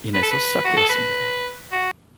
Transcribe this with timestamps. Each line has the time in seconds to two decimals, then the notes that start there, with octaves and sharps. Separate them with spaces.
0.14 B4
0.23 A4
0.31 B4
0.65 F#4
0.77 A4
0.89 B4
1.72 F#4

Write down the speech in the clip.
인해서 시작되었습니다.